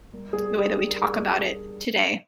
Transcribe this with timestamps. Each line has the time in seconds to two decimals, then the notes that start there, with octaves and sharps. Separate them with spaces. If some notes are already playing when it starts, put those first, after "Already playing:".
0.13 G3 A#4
0.33 G3 G#4
0.54 D4 G4
0.73 D4 G#4
0.89 A#4
0.93 D4
1.03 G#4
1.14 G3